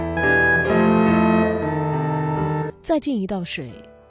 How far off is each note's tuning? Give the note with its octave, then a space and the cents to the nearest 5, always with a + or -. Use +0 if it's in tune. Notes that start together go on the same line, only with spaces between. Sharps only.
E3 +0 G#5 +0
F3 -10 A3 +0 D#5 +35
D#3 -20 A4 +0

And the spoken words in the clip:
再进一道水，